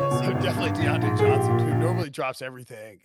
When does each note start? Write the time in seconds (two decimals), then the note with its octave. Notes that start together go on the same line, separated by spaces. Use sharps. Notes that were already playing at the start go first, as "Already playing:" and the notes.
Already playing: C#2 C#5
0.11 B2
0.34 G#1
0.57 G2
0.80 A#1
1.02 G#2
1.19 G#4
1.25 A#1 G4
1.49 A#2
1.71 A#1